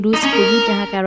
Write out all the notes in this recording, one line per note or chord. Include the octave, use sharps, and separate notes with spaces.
D#4
C#4
A#4